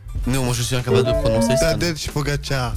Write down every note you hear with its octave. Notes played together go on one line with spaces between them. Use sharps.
A2 G4 A#4 E5
D3 E5
C#5
A#3
E5
F4